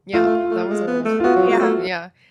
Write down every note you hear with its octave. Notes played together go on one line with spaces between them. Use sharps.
A3 F4
A3
A3
G#3
B3
A3
F4
B3 F#4
F#3
G#3
A3